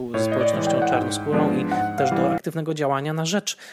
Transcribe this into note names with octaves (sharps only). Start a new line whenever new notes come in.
A2 C#5
D#5
D5
E3 G#3
G5
F#5
G#2 G5
F3 G#3 B3 D4
G#2 F#5
F5
E3 G3